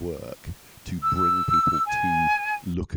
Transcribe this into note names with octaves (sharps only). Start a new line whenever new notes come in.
E6
G#5